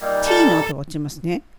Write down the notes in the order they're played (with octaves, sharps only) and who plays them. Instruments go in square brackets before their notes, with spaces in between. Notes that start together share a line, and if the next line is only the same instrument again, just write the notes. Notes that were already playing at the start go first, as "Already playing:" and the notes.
Already playing: [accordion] A#2 G3 A#3 D#4
[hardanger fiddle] A4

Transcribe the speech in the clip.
T の音が落ちますね。